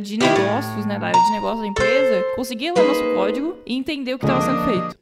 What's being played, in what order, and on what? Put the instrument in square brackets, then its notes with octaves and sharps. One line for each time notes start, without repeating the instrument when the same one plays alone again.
[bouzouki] D#3 E4 G4
A2
A#5
A4 C5
[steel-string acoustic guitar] A#3 D#4 G#4 B4 C5
[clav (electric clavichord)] C#2 D3 G#3 [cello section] F3 A#3 D4 [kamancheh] D#5